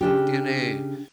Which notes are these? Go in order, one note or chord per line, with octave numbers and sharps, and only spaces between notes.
C#3 D4 G4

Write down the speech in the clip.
tiene